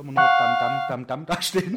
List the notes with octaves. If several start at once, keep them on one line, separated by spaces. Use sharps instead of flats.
F5 F#5 C#6 F#6